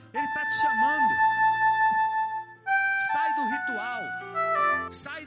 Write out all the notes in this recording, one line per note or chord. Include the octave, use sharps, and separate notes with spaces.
A5
G5
A5
F#5
E5
D5